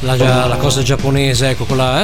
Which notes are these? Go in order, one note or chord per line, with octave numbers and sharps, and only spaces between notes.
B1 B2 C5 D#7 E7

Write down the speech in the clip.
la cosa giapponese, ecco quella.